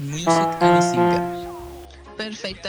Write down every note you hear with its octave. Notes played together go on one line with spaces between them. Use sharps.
E3
F3
F3